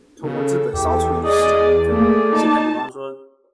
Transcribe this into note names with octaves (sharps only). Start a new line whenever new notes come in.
C#3 A4
E2 G4
G#4 D5 D#5
A3 A#3 G#4 D5
D#4 A5